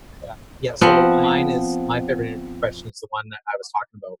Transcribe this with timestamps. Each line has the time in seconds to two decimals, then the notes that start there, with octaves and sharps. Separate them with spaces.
0.81 F3 B3 C4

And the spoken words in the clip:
Yeah. Yeah. So mine is my favorite interview question is the one that I was talking about,